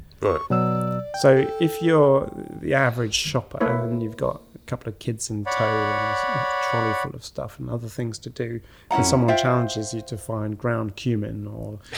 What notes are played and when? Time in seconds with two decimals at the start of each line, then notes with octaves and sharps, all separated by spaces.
0.24 C#6
0.50 B2 F#3 D5 E6
1.14 G5
1.35 A4
3.60 A3 A#3 E4 B4 C#5
5.46 C#5 D5 F#5 B5
8.91 C#4 E4 F#5 A#5
9.28 F4 C5 E5 G5